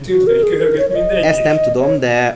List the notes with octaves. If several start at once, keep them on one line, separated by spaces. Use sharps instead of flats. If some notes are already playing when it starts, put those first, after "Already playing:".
F#4
A#4
G#4
A#4
C#5
C#5
D#5
C#5